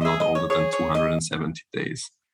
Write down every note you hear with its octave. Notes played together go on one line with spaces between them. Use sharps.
D#5
G#4 E5
D#5
C#5
G#4 C#5
C#5
D#5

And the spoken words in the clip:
not older than 270 days.